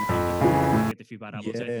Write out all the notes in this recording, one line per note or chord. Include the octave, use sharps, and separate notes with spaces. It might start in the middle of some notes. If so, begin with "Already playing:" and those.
Already playing: B5
F2
C#3 E3
A2